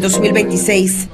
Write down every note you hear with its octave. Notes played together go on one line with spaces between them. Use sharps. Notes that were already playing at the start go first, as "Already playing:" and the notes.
F3 C4 D#4 C5 D#5
A#4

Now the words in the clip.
2026.